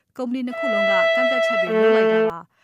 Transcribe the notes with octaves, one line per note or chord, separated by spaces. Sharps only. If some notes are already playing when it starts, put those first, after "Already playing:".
E5
A3